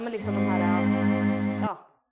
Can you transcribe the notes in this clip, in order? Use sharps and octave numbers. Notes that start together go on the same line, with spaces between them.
G#2 C4